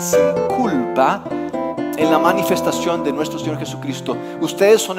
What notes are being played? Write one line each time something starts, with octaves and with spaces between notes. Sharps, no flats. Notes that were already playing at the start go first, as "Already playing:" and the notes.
Already playing: F3
E2 B4 D5
E2 A4
G4
F3 F4 A4
E2
E2
E4
E2 D4 F4
E2 C4 E4
E2 D4 F4
G3 C4 E4
E2
E2
E2
E2
D2
C3
C3
F3
E4
F3 D4 F4
D2
D2